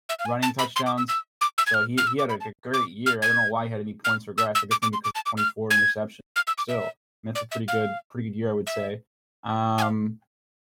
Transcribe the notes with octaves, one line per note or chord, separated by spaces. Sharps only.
E5
F5
G#5
A5
B5
C6
D6
E6
E6
D6
E6
G#6
F6
F6
E6
D6
B5
A5
D6
F6
G#6
F6
E6
E6
D6
D6
C6
D6
A5
D6
F6
G#6
F6
E6
D6
E5
D5
E5
F5
E5
G#5
F5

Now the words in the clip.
running touchdowns. So he he had a great year. I don't know why he had any points regress. I guess maybe because 24 interceptions. Still, I mean, that's a pretty good pretty good year, I would say. Um,